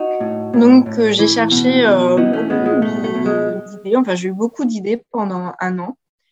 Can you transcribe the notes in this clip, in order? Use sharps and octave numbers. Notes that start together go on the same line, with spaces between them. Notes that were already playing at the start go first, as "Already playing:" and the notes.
Already playing: D#4 F#4
A2
A2
A2
E3
B2
B2
E3 B3 D#4
A3 C#4
A2 G#3 B3
G#3
B2 A3
A3
B2
G#3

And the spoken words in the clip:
Donc, j'ai cherché beaucoup d'idées, enfin, j'ai eu beaucoup d'idées pendant un an.